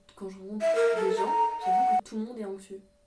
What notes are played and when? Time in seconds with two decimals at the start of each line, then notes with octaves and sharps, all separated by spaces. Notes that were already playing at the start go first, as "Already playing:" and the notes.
0.61 E5
0.75 A#4
0.96 A4
1.17 A#5
1.62 F#5